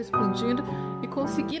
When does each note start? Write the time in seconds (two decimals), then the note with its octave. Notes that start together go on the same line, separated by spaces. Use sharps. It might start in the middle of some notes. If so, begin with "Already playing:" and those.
0.13 B2 G3 D#6
0.67 C#3 F#3
1.20 A2 E3 G3